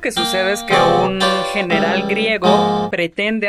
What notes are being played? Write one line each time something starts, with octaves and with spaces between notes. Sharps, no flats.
A#3 F5 G5
E2 C3 G#3 C4 D5 C#6
F4 G4 B4 C#5 D5 G5
C#2 G3
G#2 F3 G#3 A#3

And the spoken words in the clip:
que sucede es que un general griego pretende